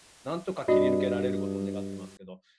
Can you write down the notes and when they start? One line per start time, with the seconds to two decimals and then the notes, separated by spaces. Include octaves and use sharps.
0.68 G2 D4 F#4 D#5